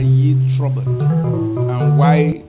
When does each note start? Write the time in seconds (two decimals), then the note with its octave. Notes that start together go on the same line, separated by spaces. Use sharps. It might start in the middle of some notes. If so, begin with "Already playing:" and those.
Already playing: C3
0.87 B2
1.00 D3
1.10 E3
1.24 B2
1.33 A2
1.57 B2
1.80 D3
2.03 E3